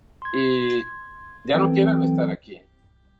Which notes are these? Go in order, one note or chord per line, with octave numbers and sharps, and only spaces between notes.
C6 G#6
E3 F#3 C4 A4 G5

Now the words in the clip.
Y ya no quieren estar aquí.